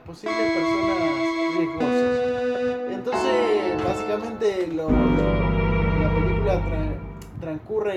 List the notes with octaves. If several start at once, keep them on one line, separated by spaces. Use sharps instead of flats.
E4 C#6 C7
B3
G#2 A3 E4 F#4 A4 G#5 A#5 C6
G1 D2 G2 E3 F#3 G3 B3 A#4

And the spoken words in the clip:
posibles personas riesgosas. Entonces, básicamente, lo, lo- la película tra- transcurre